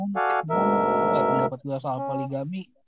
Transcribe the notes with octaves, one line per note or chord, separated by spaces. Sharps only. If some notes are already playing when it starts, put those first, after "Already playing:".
F#4 A4 D5 F5 F#5 G#5
D2 G#2 B2 A#4 E5
C#4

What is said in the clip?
Cuman apa ya pendapat gue soal poligami